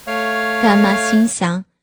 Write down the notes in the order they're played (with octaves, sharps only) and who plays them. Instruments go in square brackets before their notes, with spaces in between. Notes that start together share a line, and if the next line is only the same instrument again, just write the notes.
[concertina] A3 C#5 F5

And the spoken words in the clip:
干妈心想：